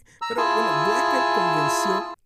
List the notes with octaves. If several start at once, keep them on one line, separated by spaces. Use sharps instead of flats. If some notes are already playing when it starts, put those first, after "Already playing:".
A#5 E6
E4 F4 G#4 G#5 A5 E6